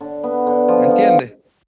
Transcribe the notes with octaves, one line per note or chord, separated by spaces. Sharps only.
D3
B3
D3
F3
F3